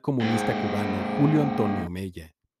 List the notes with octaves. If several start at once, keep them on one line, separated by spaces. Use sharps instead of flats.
D#2 G#2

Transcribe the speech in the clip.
comunista cubano Julio Antonio Mella,